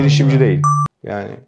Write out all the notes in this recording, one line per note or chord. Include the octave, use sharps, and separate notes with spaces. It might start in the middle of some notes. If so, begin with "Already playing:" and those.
Already playing: D3
D6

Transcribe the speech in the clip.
Girişimci güven. değil. Yani